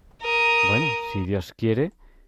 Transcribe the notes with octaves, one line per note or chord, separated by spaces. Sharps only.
A#4 D#6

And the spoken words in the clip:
bueno, si Dios quiere,